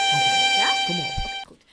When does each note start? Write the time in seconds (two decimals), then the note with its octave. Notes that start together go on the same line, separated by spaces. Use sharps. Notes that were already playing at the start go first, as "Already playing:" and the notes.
Already playing: G5